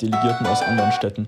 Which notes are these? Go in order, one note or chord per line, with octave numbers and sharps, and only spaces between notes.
F#4 E5
F#5
B4 D5 F#5
G5
F#4 F#5